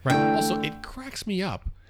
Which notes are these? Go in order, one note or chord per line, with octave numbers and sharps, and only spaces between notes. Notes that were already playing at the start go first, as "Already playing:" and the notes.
D3 E3 A3 G5